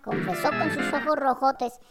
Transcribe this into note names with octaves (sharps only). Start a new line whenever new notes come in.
D3 E3 F#3 G3 A#3
F4 D5 E5
B2 G#3 E5 G#5 A5 E6
G#2 E3 G3 A4 A5
G#3 C4 D4 F4 F5 F#5
A#3 G5 A#5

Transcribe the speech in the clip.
Confesó con sus ojos rojotes.